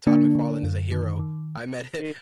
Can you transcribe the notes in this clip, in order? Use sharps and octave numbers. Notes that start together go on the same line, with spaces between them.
D3 A#3 D4
D3
F#2
D#3
D#3